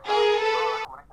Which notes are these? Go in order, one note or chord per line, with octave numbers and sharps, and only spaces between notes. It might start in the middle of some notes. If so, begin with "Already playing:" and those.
G#4 A#4
A4 B4